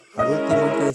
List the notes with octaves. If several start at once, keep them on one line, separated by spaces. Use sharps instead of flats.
G#3 C#4 E4 A#4 D#5
E5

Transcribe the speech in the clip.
al último antes de